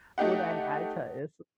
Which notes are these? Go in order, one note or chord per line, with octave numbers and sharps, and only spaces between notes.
A3 D#4 G4 F#5